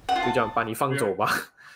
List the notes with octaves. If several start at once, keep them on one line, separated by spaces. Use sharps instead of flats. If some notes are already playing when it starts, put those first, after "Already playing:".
F#5
F4
A5